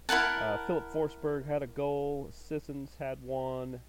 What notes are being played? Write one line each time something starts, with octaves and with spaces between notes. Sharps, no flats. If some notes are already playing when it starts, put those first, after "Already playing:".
E4 A#4 F#5 A5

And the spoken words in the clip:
Uh, Filip Forsberg had a goal. Sissons had one.